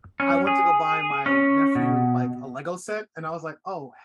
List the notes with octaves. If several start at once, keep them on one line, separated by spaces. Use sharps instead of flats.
C#4
G#4
C#4
B2